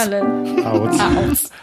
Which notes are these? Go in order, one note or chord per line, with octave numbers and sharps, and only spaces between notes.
B2 B3 D4 G4
B2 B3 D4
C3 F3 B3 F4
F4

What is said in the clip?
Ale... AOC. AOC.